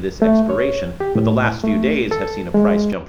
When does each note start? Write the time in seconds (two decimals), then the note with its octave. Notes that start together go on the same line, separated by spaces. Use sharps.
0.22 A3
0.49 C#5
1.00 G4
1.15 A2
1.63 A3
2.11 A4
2.54 G#3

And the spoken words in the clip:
this expiration, but the last few days have seen a price jump